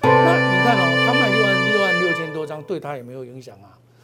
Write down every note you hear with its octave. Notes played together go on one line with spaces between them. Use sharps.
C3 A4 B4 C5 D5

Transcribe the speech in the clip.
那你看哦，它卖六万六万六千多张，对它也没有影响啊，